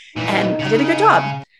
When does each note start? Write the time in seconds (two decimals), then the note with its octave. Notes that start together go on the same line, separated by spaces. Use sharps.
0.16 A#2 E3 D#4
0.59 C#3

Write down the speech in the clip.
and I did a good job.